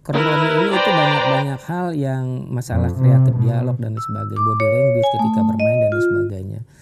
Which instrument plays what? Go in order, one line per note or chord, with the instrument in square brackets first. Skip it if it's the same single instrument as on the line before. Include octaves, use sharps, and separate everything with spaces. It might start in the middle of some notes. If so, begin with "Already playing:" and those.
[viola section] E4 A#4 B4
B4 C5 D5 G5 A#5
[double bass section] F2
C3
B2
[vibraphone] E6
D6
C#5
G#5
A3
D#5
F4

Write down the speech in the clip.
kompromi ini itu banyak-banyak hal yang masalah kreatif dialog dan sebagainya body language ketika bermain dan sebagainya.